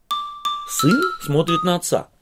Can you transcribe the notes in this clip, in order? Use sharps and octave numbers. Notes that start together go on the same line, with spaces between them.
D6
D6
E6
F6
E6
D#6